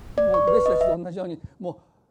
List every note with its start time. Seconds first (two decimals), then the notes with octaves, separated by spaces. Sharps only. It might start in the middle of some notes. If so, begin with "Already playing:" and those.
0.18 D5
0.34 C#6
0.47 B4
0.66 D#5
0.81 E5